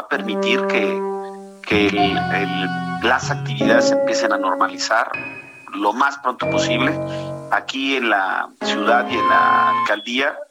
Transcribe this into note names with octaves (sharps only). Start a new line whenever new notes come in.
G3
F#2 G3
F2 C3 F#4
C#3
C#4
D#7
F#1 D#5 D7
G#3 C#4
A#2 C4 A4 C6